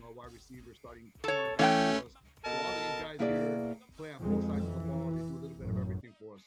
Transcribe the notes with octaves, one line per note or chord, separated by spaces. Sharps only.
A4 C#5
E3 A3 C#4 F5 G5
B2 A4 A#4 D#5 A5
B2 A#3 E4 G#4 C5 D5
F2 G#3
E3
A1 F#2 A2